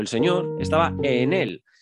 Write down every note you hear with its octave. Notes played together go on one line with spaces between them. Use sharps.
D#3 A#4
F#1
C3 A4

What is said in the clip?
el Señor estaba en él